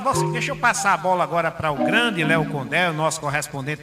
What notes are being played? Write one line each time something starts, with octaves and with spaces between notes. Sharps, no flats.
D#3 F4 G4 A#5
G5
B3 D#4 D5 D#5 F#5
D#3 G#3 C#4